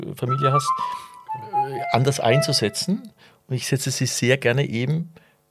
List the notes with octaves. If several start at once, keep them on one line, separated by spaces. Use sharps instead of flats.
E6
E6
D6
C6
B5
A5
G#5
F5
E5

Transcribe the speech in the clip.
äh, Familie hast, äh, anders einzusetzen. Und ich setze sie sehr gerne eben